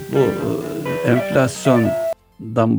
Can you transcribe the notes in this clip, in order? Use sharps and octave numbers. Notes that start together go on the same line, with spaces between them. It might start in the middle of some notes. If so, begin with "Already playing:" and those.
Already playing: G4
G3
E2
E2
E2 B4
G3
E5
D5
E2
B1
E5
A#2 D5
E5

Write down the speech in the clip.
bu e, enflasyondan